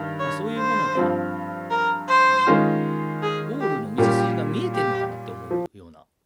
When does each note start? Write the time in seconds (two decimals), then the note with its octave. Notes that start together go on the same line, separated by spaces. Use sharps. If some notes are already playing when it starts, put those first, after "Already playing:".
Already playing: G2 D#3
0.19 C#5
0.58 C5
0.95 G2 F3 C4
1.71 A#4
2.09 C5
2.47 D#3 G#3 C#4 F4
3.23 G#4
3.61 G4
3.98 A#2 G3 A#3 C#4 F4 G4
4.75 G4
5.51 F3